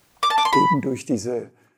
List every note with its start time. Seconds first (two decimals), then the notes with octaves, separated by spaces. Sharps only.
0.23 D6
0.30 A5
0.38 D6
0.45 C6
0.53 B5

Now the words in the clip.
eben durch diese,